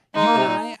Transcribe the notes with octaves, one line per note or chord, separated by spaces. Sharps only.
G#3 D#4
A#3
C3
A#2